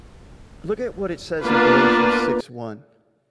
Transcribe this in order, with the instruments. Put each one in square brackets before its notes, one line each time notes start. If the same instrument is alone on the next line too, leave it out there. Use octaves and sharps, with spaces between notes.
[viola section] A#3 B3 D4 F4 B4